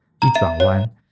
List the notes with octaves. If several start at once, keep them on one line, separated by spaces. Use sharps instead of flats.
A#5
E5
C#5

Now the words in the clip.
一转弯